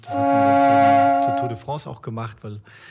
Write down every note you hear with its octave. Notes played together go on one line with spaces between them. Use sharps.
C#4 F5